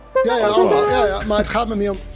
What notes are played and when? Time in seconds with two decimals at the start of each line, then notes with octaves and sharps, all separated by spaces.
0.15 C5
0.29 A#4
0.43 G#4
0.57 F#4
0.71 G#4